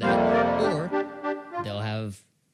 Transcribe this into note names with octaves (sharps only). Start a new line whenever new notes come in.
F2 C3 G3 A#3 C5 F5
A#4 D5
D4 G4
D4 G4
D4 G4
F4